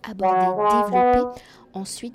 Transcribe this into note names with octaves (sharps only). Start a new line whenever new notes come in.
F#3
G#3
B3